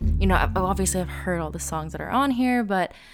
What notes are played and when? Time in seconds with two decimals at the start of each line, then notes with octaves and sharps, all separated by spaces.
0.01 F1 D#2
0.57 C#2